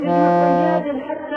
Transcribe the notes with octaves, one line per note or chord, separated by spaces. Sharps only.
F3